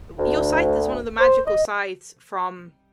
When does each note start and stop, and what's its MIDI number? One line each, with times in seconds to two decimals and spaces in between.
0.18 0.97 38
1.19 1.41 72
1.46 1.63 75